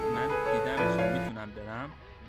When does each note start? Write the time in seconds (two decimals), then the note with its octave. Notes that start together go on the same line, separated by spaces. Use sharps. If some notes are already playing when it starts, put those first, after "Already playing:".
Already playing: C#3 G#3 C#4 G#4 A4
0.14 A4
0.29 G#4 B4
0.45 A4 C#5
0.77 A2 F3 A3 C#4 B4 D5
0.98 C#5 F5